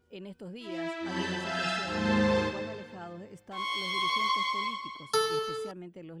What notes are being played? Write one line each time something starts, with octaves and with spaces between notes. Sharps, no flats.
E4
F2 F#3 A5 B5 G6
E5 F5 G#5 E6 G6 A6
D#2 G#2 C5 A5
C6 C#6
A4